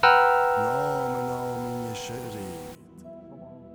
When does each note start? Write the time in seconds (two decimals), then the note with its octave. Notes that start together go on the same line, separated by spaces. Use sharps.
0.03 B4 F#5 G5 A#5 E6 F6